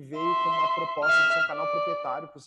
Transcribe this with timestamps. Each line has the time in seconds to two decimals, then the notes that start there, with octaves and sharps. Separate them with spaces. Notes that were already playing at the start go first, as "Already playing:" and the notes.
0.16 E5 C6
1.04 E5 F6
1.51 D5